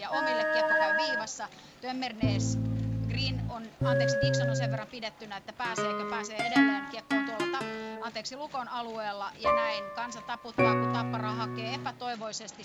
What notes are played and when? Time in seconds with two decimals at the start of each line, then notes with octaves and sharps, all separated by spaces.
0.11 D#4 D#5 A#5 G#6
2.23 A1 A2 C4
3.81 C3 C#5
4.23 C3
5.65 F#3
5.78 G#3
6.39 F5
6.56 C#4
7.10 C#4
7.40 F4
7.61 A3
9.44 D5 C6 D6
10.58 B2 F#4 C#5 D7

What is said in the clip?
ja omille kiekko käy viivassa. Tömmernees Green on, anteeksi Dixon on sen verran pidettynä, että pääseekö, pääsee edelleen. Kiekko on tuolla tap, anteeksi, Lukon alueella ja näin kansa taputtaa, kun Tappara hakee epätoivoisesti